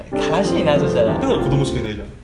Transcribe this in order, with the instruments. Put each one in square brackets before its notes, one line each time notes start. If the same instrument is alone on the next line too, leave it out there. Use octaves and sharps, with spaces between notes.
[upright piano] C3 G3 D4 A4
G2 F3 C4
G2 F3 A3
E2 D3 G3
A2 G3 C4 F4